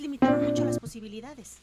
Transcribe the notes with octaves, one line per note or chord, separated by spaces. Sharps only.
C4
A#2 D4
A#2